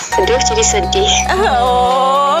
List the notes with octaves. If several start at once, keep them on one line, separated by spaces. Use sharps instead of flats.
C2 F#5 A#5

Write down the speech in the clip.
Aduh jadi sedih. Oh,